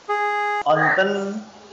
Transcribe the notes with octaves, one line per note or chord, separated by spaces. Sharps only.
G#4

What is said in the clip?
Wonten